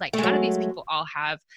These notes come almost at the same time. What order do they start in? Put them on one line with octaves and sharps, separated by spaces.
A3 G#3 F#3